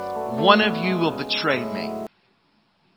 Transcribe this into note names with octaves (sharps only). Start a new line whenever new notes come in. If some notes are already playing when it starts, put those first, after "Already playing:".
Already playing: F#2 F#3 B4 D5
A3
A3
B2
G#3
C#3
G#3
A2 E5
F#3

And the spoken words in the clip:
one of you will betray me.